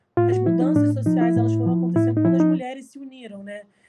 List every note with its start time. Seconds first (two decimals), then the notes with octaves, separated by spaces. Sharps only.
0.17 A2 F4
0.32 F#4
0.46 F3 E4
0.61 D#4
0.76 A2 D4
1.06 F3 D#4
1.21 E4
1.36 A2
1.66 F3
1.96 A2 E4
2.17 D#4
2.25 F3 E4
2.40 D#4